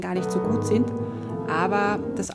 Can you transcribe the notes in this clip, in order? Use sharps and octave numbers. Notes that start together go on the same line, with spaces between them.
B2 F#3 A3 B3
G#2 D#3 G#3
A#2 G3
A2 E3 A3
C3 F3 A3
A#3
A2 E3 A3 B3
A#3
A3
F#2 D#3 G3 A#3
A#3 C4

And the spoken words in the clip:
gar nicht so gut sind, aber das